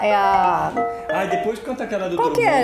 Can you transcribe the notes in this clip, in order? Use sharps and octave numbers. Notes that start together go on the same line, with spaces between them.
C5
F5
G5
F4 A#5
A#4 F5
D#4 D#5
F5